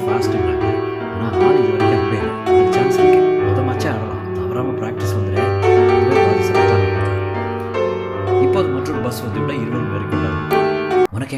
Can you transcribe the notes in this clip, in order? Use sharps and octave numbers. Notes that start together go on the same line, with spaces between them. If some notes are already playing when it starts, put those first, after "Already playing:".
Already playing: G3 A#3 F#4
G4
A2
F#4
A2 G4
A#3
F#4
G3 G4
A2 G4
A3
F#4
F#3
G4
D#3 F#4
G2
A3
F#3
D#3
G2
G2 G4
F#4 A4
A#3
G4
A4
F#3 G4
G2 G4 A#4
G2
A#3
F#3 A4 C5
G2
F#4
D#2
A3
D3
D#2
D#2
A3 G4
F#4